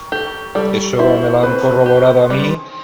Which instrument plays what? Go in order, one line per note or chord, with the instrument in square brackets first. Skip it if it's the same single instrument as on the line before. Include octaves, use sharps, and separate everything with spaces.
[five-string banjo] G4 [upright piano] A4
[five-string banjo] G3 [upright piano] A4
[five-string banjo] E4 [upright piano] C5
[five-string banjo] C4 [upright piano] B4
[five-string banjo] G4
G3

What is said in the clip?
Eso me lo han corroborado a mí